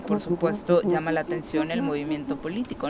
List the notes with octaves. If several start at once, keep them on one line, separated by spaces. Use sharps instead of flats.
G#3
F3
F3
G#3
F3
G#3
F3
D#4
F4
D#4
A#3
C#4
D#4
C#4